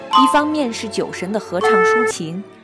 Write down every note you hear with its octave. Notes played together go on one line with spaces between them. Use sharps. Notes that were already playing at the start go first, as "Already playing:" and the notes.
A5 C6 D#6
A4 F#5 C#6